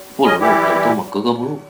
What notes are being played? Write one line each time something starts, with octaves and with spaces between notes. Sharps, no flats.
C#4 D#5
E3 G3 E4 G4